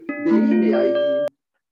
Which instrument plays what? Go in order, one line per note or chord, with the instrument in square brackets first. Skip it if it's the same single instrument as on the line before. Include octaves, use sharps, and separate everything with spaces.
[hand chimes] D4
A3
F4
D5
D5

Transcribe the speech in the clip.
Dei mais